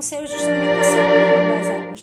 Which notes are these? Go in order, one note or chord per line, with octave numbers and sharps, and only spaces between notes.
F3 D4 G4 A#4 D5